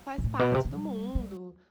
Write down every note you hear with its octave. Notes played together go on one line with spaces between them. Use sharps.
A#2
A2
B2
C3
C#3
G3
G3